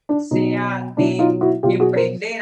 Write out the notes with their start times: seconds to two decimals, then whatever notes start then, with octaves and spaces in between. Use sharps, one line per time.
0.09 D4
0.31 B2 F#3 D#4
0.97 B2 F#3 D4 E4
1.19 D#4 F4
1.41 E4 F#4
1.63 B2 F#3 F4 G4
1.80 F#4 G#4
1.96 A#4 C5